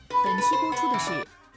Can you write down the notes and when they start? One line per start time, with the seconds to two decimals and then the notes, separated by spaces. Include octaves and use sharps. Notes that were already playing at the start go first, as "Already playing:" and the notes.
0.10 B4
0.26 A4
0.38 B4
0.53 C5
0.72 B3
0.94 E3
1.07 D5